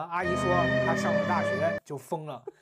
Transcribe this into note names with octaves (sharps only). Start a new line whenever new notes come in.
E2 C3 F3 G#3 D#5
G#2 F3 G#3 D5